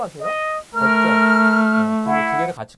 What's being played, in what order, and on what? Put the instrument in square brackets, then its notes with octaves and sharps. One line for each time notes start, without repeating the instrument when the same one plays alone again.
[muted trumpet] D#5
[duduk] A3 [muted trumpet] A#4 [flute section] F6
[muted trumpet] E4 [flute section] F#5